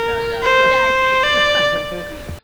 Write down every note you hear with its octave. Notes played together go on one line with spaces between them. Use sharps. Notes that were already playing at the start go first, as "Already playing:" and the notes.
Already playing: A#4
C5
D5